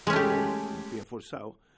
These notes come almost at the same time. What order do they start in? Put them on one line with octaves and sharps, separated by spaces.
G#3 C#4 A3 G4